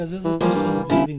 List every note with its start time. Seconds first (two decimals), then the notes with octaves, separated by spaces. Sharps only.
0.24 E3
0.41 E3 F3 G3 A#3
0.55 G2
0.90 G1 C#3 E4 F4